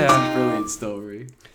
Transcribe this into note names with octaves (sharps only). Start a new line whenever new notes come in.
C3 D#4 F4 D6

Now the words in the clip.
That's a brilliant story.